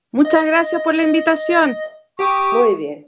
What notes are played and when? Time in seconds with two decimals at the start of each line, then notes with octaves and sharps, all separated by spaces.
0.25 D#5
2.19 G4 G5 C#6 D#6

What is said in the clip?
Muchas gracias por la invitación. Muy bien.